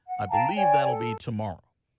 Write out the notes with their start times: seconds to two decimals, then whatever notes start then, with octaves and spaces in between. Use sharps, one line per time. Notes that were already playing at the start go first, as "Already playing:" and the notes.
0.07 F#5
0.30 F5 G5 A5 A#5
0.55 C#5 D5 G5 G#5
0.88 A4